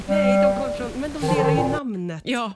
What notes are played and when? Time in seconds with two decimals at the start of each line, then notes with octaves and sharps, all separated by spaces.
0.09 G3
1.22 D#3
1.28 F3
1.35 D3
1.42 D#3
1.57 A#2